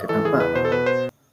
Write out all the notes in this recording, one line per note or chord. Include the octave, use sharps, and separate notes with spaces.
E3 A4
E3 G#4
E2 B4
B2 C5
A4
B2 B4
C5